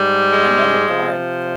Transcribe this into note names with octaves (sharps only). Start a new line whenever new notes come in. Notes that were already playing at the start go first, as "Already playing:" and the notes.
Already playing: G#2 G3
G#3
C3 F3